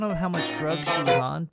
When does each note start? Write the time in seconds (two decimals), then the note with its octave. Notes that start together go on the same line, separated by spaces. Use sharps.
0.10 E5
0.34 A2 C#4 D#4 F#4
0.70 D3
0.86 E3 A3 C4 D#5 A5
1.06 E3 G#4 A#4 B4 F5 G5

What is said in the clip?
know how much drugs she was on.